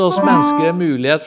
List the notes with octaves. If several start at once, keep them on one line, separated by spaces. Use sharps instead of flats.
F#4
G3
D4
B3
D4